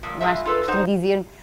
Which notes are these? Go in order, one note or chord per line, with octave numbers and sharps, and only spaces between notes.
A#2 F3
G3 G#3 F4 E5
F4 A4 B4
F2 D#4 C5 F#5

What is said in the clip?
Eu acho que costumo dizer